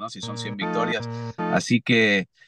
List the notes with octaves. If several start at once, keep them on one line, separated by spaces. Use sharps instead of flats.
A#2
F3 A3 D#4 A4
A#2
F3 A3 D#4 A4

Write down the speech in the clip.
¿no? Si son 100 victorias. Así que